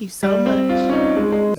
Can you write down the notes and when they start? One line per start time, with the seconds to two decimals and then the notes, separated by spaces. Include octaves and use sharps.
0.23 G3
0.46 C4
0.69 F4
0.89 C#4
0.93 D#4
1.16 G#3
1.32 G#3